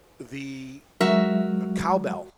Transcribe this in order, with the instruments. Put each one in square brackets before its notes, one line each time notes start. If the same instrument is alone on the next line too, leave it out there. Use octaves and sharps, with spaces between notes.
[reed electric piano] F#3 G#3 [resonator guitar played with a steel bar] F#4 A#4 E5